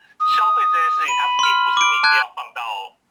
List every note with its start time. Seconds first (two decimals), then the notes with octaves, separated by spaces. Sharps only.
0.20 D#6
1.08 B5 D#7
1.39 C6 F6
1.77 D6 D7
2.03 A5 F#6 G#6